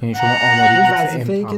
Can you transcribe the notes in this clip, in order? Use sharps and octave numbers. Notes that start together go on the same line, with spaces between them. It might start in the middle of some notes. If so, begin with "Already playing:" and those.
F#5 A#5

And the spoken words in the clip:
یعنی شما آمادگی اون وظیفه ای که.